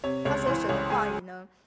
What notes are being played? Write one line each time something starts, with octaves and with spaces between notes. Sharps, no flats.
C3 C#5
C#2 C#5
E3 C5
C#2 C#5
G#3 G#5